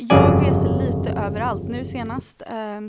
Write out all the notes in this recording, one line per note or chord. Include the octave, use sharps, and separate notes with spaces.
G1 F2 C#3 F#3 D5 G#5